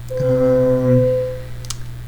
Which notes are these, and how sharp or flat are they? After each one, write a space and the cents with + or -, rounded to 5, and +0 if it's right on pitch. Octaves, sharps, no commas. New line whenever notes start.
C5 -45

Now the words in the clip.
Uh,